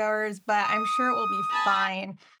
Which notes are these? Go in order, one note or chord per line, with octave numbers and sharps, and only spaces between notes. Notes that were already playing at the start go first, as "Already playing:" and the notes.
D#6
G#5 A5 B5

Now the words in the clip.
hours, but I'm sure it will be fine.